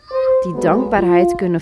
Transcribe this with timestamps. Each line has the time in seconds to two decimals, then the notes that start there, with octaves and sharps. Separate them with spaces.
0.12 C5
0.54 F#3 G#3 A3 B3
0.97 F4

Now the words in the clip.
die dankbaarheid kunnen